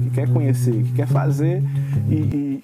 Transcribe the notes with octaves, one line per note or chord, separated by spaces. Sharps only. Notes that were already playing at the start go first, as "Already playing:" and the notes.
Already playing: B2
B2
C#3
G#2